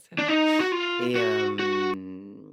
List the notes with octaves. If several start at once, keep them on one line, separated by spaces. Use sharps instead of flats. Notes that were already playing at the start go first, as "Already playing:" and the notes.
D4
D#4
F#4
F4
F#4
F#4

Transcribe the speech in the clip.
c'est vrai. Et, euh,